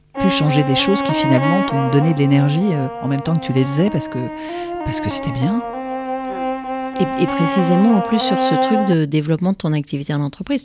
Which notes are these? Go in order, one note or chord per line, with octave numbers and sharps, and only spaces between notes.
C#4
C4
C#4
D#4
C#4
A#3
C4
A#3
C4
C#4
D#4
F4
D#4
C#4
A#3
C4
C4
C4
C4
C#4
C4
A#3
C4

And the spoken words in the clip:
pu changer des choses qui finalement t'ont donné de l'énergie euh, en même temps que tu les faisais parce que parce que c'était bien? Hmm. Et, et précisément, en plus, sur ce truc de développement de ton activité en entreprise,